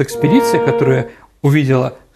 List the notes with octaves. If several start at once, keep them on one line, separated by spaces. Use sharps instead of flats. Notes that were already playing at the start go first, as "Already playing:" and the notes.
A#2 G#3 A#3 A#4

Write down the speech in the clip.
экспедиция, которая увидела,